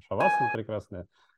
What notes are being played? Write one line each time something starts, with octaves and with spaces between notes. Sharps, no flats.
G#5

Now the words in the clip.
Шавасана прекрасная,